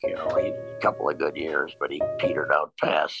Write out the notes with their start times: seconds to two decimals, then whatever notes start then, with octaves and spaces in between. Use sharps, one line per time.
0.04 C#5
0.26 D#5
0.36 C#5
2.00 D#5
2.23 C#5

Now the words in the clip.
You know, he a couple of good years, but he petered out fast.